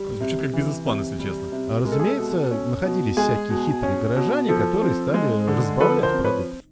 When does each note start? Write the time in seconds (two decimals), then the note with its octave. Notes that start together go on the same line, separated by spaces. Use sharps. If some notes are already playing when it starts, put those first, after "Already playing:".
Already playing: G3
0.20 C3
0.53 E3
0.86 C3
1.19 G3
1.52 C3
1.85 G#3 A#4
1.92 A4
1.99 G#4
2.06 A4
2.18 B2
2.51 C#4
2.84 B2
3.17 G#3 G#4
3.50 B2
3.83 C#4
4.16 B2
4.49 F3 A4
4.82 C4
5.14 G#3
5.48 D3
5.80 F3 A4 B4
6.02 A#4 C5
6.13 C4
6.24 B4 C#5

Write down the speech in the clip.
звучит как бизнес-план, если честно. А, разумеется, находились всякие хитрые горожане, которые стали разбавлять продукт.